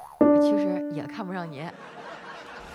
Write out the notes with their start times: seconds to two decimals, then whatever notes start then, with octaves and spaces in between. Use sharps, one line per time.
0.21 D4